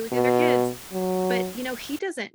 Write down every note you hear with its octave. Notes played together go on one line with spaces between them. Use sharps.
B2
F#3